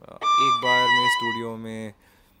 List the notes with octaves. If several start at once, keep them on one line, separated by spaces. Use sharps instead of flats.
D6
B5